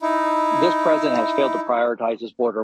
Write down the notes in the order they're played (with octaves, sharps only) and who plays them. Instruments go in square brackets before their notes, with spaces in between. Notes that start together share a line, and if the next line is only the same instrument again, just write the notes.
[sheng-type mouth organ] D#4 E4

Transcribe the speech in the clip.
this president has failed to prioritize this border.